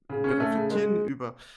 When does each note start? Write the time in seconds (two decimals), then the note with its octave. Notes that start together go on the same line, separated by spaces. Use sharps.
0.09 C#3
0.24 C#4
0.40 A3
0.55 C#3
0.71 G#3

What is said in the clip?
wir reflektieren über